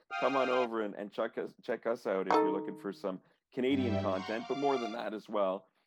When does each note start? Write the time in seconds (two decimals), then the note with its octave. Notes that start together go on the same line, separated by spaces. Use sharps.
0.11 F5 G5 D#6 F6
2.30 D#3 D#4 A4
3.68 G2 G3 G4 E5
4.05 F#5 A#5 C6 C#6 G6
4.35 F5 D6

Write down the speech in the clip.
come on over and, and check us check us out if you're looking for some Canadian content, but more than that as well."